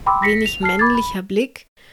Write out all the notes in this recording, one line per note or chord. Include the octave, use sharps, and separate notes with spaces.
G5 B5 C6 D6 E6
A#6 B6 C#7
F7
A5 F6 C7
B5 D6 G#6 A6
B5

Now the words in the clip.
wenig männlicher Blick,